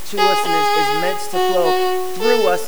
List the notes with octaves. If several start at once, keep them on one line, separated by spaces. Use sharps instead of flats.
G#4
G#4
F#4
F#4
A4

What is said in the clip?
to us and is, is meant to flow through us.